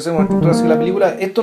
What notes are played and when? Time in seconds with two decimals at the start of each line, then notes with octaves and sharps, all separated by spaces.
0.18 G3
0.30 G3
0.41 D#3
0.52 A#3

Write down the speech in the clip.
ser una estructura así que la película, esto